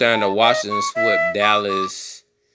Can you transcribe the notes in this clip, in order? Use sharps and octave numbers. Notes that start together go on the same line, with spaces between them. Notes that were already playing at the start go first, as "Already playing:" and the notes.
A5
D#5
C#6
E5
D6
D6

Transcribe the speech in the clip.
time that Washington swept Dallas